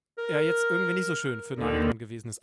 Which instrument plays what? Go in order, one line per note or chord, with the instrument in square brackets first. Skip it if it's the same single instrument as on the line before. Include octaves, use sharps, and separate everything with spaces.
[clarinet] A#4
[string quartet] D#2 D3 D#3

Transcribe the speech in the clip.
ja jetzt irgendwie nicht so schön für Nagelsmann gewesen ist.